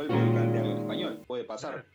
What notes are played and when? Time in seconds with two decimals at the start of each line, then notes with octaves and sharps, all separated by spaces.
0.09 A#2 D#3 G#3 C#4 F4 F#4